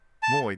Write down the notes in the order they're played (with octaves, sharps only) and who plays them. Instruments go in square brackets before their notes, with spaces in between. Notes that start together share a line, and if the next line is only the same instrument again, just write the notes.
[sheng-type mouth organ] A5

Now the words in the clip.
Mooi.